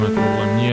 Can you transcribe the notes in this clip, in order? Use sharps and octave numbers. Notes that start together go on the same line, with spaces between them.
A3
G3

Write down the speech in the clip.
mať problém nie